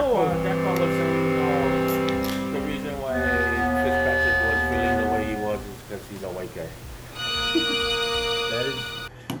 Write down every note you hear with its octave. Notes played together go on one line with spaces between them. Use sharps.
G2 E3 G3 C4
D#2 B3
A#3 D6 D#6 F#6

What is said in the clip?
Oh, Jackpot, Jackpot was saying, oh, the reason why Fitzpatrick was feeling the way he was is because he's a white guy. that is